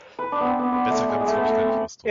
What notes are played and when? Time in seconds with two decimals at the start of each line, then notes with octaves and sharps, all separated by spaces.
0.19 B4
0.32 D4
0.40 B3 C4
0.59 B3
0.72 B3
0.90 A3
1.09 G#3
1.21 G#3
1.27 A3
1.36 B3
1.45 A3
1.63 C4